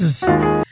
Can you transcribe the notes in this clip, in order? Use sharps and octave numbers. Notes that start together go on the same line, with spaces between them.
F#4
D#2 D#3 G#3 F4
G#4